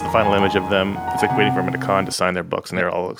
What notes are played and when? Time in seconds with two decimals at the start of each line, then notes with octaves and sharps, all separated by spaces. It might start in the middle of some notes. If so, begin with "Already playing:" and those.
Already playing: F2 D#3 G#3 A#4 G#5
0.08 A#5
0.23 G#5
0.39 G#5
0.96 F#5
1.08 A#5
1.18 G#5
1.30 C3 F#5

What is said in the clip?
The final image of them. It's like waiting for him at a con to sign their books, and they're all